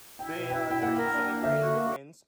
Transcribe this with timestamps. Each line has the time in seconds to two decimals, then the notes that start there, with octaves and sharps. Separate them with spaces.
0.19 E4 G5
0.35 B2
0.50 E4 G5
0.67 E4 G5
0.81 A#3 F#5
0.97 A#4
1.13 D4
1.28 A#3
1.43 D3 E5
1.59 F#4
1.75 A#3